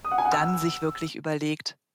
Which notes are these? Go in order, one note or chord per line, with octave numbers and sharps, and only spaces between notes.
D#6
F#5
G#5
F#5
E6